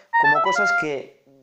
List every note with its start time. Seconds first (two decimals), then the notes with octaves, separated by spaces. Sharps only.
0.14 A#5
0.24 A5
0.35 E5
0.45 B5
0.56 F5